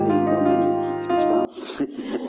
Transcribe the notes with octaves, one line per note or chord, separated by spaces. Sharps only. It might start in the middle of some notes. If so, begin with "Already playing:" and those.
Already playing: G#2 D#3 G4
F4
D#4
F4
F4
D#4